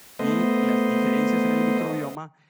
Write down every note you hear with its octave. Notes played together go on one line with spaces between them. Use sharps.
A3 B3 C5 D#5